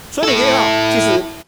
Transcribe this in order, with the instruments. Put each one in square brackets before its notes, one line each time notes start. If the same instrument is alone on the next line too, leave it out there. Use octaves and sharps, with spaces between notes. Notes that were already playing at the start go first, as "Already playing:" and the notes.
[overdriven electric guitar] E4 A4